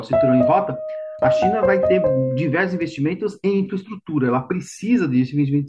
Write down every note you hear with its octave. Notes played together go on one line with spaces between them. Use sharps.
E5
D#5
D#5
F#5
C5
D#5
C5